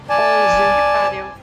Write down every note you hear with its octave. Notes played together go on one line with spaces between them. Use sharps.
D5 G#5 A5